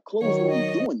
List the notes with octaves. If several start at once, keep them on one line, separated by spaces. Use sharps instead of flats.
D#3 F#3 C#5
D#5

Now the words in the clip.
closed when you're doing